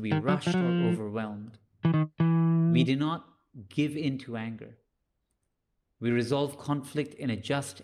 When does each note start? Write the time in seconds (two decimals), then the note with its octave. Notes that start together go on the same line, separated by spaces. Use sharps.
0.12 D#3
0.28 F#3
0.47 F3
0.54 F#3
0.61 F3
1.85 E3
1.94 D#3
2.20 E3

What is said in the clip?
be rushed or overwhelmed. We do not give in to anger. We resolve conflict in a just